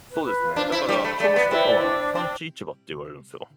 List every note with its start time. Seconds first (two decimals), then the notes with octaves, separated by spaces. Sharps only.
0.10 B4
0.24 B4
0.40 F4
0.56 D4 C5
0.72 E4 C5
0.89 G3 C5
1.04 A3 B5
1.20 A3 D5
1.35 B3 B4
1.51 C4 E4
1.67 D5
1.83 D4
1.98 D5
2.14 C4 D4